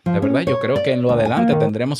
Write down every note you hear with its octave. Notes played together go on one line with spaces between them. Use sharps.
F3
C#4
C#5
D5
D2
G#5
A#3
D#3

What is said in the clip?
de verdad, yo creo que en lo adelante tendremos